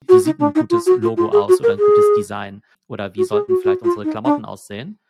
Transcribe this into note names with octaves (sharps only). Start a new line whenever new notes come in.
F#4
D#4
D4
D#4
F4
F#4
F4
F4
G#4
F#4
A#4
G#4
F#4
G#4
F#4
F#4
F4
D#4
D4